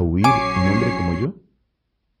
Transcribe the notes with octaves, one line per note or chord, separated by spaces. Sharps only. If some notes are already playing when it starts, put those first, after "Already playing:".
A#1 F#3 C#4 C#5 G#5 D6 C7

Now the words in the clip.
huir un hombre como yo?